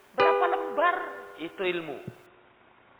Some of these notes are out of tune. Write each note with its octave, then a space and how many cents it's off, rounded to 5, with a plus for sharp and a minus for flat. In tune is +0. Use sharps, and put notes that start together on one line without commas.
G4 +40 B4 +0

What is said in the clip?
berapa lembar, itu ilmu.